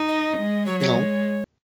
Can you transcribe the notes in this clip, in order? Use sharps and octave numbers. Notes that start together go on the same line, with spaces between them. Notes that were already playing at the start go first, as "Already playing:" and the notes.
Already playing: D#4
D#5
G#3
F#3 C#5
C#5
G#3